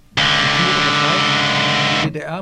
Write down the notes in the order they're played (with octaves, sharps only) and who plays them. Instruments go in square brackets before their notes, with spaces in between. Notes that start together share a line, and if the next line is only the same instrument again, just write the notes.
[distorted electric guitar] C#2 D3